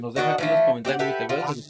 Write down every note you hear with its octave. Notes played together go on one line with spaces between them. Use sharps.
D#3 D4 F#4 D#5
E3 F3 A3
C4 G4 D#5 F#5
G4 A4 B4 E5
D3 F4